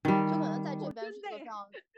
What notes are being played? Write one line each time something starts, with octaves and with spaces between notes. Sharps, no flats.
D#3 G3